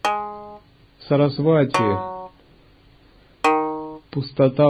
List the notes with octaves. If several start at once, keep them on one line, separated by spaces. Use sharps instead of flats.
G#3
F#3
D#3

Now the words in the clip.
Сарасвати, пустота